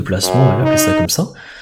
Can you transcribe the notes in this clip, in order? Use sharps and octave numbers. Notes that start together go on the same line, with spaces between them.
F#2
D#4